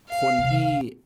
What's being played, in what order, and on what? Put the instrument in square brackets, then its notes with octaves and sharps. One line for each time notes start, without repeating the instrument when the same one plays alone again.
[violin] F5
[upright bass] C3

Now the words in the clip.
คนที่